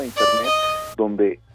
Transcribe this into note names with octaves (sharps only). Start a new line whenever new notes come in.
D5
D#5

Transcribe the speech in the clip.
de Internet donde